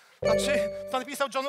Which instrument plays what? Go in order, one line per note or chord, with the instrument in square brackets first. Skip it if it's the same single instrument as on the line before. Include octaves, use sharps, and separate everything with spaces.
[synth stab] G1 G3 D5 C#7